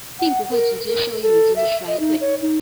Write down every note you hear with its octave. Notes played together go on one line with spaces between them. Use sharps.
F#5
A#4
A#4
A4
E5
D#5
D#4
C#5
D#4